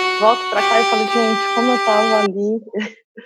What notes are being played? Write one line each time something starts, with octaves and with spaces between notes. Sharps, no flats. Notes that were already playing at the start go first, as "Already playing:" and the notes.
Already playing: F#4
G4
G4